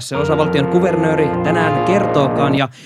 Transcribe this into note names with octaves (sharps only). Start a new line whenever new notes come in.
F2 A#4
F3
F2
F3
F2
F3
F2
F3
A#1 F4
A#2 F3 G#4
A#1 F4
A#2 F3
A#1 D#4
A#2 F3
A#1
A#2 F3